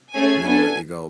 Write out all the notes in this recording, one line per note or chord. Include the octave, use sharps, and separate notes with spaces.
A3 C#4 G#4 G#5
B3 D4 A4 G#5